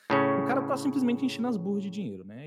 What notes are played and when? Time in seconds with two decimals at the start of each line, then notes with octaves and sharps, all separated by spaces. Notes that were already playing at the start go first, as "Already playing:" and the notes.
0.10 A2 C#3 C#4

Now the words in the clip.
o cara tá simplesmente enchendo as burras de dinheiro, né?